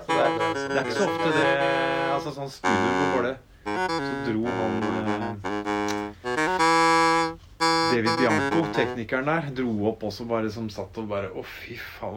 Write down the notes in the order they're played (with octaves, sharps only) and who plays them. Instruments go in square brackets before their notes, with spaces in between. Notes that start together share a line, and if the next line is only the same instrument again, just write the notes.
[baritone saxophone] E3
E3
E3
C#3
C#3
B2
C#3
E3
E3
D#3
E3
E3
F#2
G#2
F#3
E3
C#3
F#2
G#2
F#2
G#2
A#2
F#2
G#2
G#2
B2
D#3
F#3
E3
E3
E3
E3
D#3
C#3
G#2
G#2
A#2
B2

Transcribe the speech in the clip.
Så det, det er, er sånn- det er ikke så så ofte det Altså sånn studioer hvor bare Så dro han eh, David Bianco, teknikeren der, dro opp også bare som satt og bare Å, fy faen.